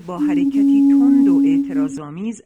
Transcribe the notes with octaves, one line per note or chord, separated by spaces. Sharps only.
D4
C#4
C#4
C#4